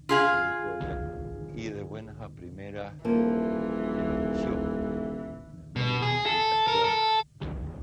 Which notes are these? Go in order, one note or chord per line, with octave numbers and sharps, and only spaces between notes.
F4 G#4 F5
D#1 E3 F3 A#3 A4
B2
G#4
A4
A#4
A4